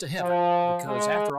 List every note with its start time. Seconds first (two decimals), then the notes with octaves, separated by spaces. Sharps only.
0.20 F3
0.86 G#3